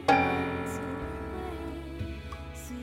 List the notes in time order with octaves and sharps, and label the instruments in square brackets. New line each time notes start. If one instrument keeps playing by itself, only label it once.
[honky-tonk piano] F1 D7 [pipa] B2 C#4 G5